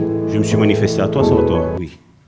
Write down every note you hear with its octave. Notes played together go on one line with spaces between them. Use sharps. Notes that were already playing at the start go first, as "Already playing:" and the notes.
Already playing: A2 E3 G#3
A2 E3 G#3
G#4
E2 B2 G#3 A4
B4
C#5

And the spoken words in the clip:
je me suis manifesté à toi, Salvatore Oui.